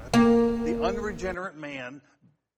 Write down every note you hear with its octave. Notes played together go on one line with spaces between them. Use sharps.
A#3